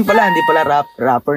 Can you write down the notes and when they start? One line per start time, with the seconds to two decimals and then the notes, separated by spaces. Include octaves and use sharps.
0.08 G#4
0.14 A5
0.21 A#5